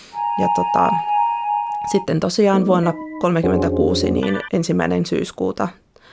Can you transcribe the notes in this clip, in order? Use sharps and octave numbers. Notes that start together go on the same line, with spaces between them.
G#5 A#5
G3 A3 B3 D#4 D5
D#4 B5
F2 C#4 D4 F#4 G#4 C5
A5 B5 D6 F#6 G6 A6